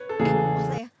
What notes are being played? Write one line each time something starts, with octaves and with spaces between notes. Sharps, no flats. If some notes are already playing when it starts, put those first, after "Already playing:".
Already playing: B4 C#5
A4
E2 C#3 E3 G#4